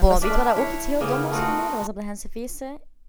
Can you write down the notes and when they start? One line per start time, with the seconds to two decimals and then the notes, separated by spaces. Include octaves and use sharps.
0.21 D4 D5 E5 F5
0.56 E4 C#5
1.01 C#3 A#3 B3
1.31 A3 D#4 F4 F#4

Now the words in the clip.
Bon, weet je gewoon- wat dat ook iets heel dom was van mij? Dat was op de Hense feesten.